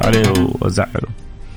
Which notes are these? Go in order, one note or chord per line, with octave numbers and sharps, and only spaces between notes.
B3
A3
B2
C3